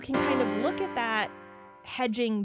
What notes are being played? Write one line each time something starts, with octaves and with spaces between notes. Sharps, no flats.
G2 F3 G3 D4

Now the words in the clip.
can kind of look at that hedging